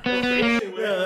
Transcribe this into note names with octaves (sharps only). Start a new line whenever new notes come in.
B3
B3
A#3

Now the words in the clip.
Probation, Yeah, whatever.